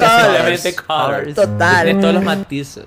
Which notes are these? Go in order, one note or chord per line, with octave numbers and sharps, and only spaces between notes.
G#2
G3